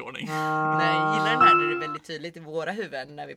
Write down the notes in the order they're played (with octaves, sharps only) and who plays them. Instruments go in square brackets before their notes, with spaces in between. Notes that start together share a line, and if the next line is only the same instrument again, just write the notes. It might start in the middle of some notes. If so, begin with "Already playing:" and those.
[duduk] D#3
[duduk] F4 [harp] E6